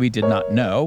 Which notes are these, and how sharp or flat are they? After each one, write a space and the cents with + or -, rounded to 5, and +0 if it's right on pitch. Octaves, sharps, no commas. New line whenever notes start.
A#4 +5 C#5 +0 E5 -40